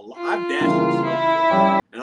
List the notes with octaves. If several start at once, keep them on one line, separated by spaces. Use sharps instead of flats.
F4
C#3 E3 G3 A#3 E4
E4
G3 C#4 G4 C#5